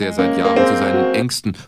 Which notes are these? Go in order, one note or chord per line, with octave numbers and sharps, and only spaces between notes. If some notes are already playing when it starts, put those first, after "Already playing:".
Already playing: G#3
A#3 C#4
A#3
C4 G#4 C5
F#4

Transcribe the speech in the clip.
er seit Jahren zu seinen engsten